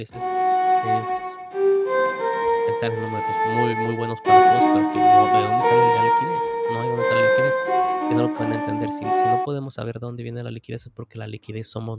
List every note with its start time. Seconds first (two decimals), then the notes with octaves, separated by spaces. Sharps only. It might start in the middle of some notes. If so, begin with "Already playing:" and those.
0.16 F#4
1.52 G4
1.86 C5
2.21 A#4
2.89 A4
4.26 F#4
4.60 D#4
4.93 F#4
5.61 A#4
6.30 A#4
6.65 A#4
6.98 C5
7.67 F#4
8.01 D#4
8.36 D4
9.03 F#4